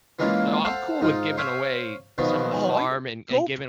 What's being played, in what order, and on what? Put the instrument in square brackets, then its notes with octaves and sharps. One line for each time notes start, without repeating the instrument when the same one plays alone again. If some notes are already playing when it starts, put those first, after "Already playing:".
[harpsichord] E3 G#3 A#3 C#4 E4 F4
A4 C5 F5 F#5
G#2 D#4 F4
C5 C#5 E5 F5
B1 B2 D#3 F3 B3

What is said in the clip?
No, I'm cool with giving away some of the Oh, farm and, Go, and giving